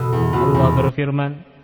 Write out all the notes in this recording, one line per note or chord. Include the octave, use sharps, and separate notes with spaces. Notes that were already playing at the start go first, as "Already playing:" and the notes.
Already playing: B2 B3 A4
E2
B2 B3 F4 A4
E2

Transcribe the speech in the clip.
Allah berfirman